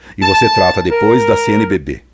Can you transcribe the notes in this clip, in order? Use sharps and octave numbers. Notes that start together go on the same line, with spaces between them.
A5
A#4